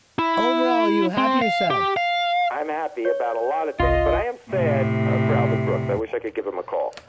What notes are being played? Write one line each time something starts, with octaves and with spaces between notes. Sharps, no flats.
E4
C4
F5
G4
F5
C#5 G6
G1 C2 F4 D#5 C6
A2 C3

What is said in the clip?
overall, are you happy or sad? I'm happy about a lot of things, but I am sad uh, for Albert Brooks. I wish I could give him a call.